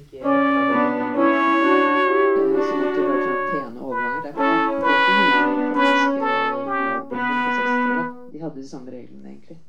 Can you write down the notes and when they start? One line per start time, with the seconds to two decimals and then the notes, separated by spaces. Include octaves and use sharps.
0.24 C#4 D5
0.70 B3 D4
1.16 C#4 E4 C#5
1.62 D4 F#4
2.07 E4 G4
2.53 D4 F#4
3.00 C#5
3.91 B4
4.37 C#4 E4 A4
4.82 C#4 B4
5.29 B3 D4
5.75 C#4 B4
6.20 C#4 A4
6.66 G4
7.12 B3 B4
7.58 B3